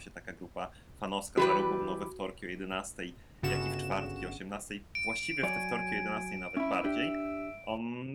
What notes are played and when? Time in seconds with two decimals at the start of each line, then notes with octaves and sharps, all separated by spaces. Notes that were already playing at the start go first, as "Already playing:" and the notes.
1.37 E3 G3 F#4 B4
3.42 G1 C#3 F#4 E7
4.95 D7
5.43 F#3 C#5 D5 G#5
6.57 C#4 E4 E5
6.84 D4 G4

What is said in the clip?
się taka grupa fanowska zarówno we wtorki o 11, jak i w czwartki o 18, właściwie w te wtorki o 11 nawet bardziej. Um,